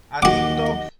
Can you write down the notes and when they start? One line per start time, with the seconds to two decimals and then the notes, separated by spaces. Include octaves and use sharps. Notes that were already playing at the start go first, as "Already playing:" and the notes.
0.22 D#2 F#4 D#5 F#5 D6